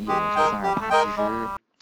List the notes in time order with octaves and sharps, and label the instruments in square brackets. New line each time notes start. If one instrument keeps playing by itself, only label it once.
[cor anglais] G#3 [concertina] G4
[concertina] A#4 D#5 G5
[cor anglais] G3 [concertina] G4
[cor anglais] A3
[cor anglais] G#3 [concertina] A#4 D#5 G5
[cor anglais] G3 [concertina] G#3